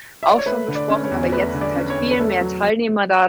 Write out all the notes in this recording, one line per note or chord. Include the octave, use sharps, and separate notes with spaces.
E5
D5
C#5
A3 B4
D3
D5
C#4
C#5
E2
A3 B4
D3
D5
C#4
C#5
E2
B4
A3 A4
F#3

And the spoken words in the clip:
auch schon besprochen, aber jetzt sind halt viel mehr Teilnehmer da.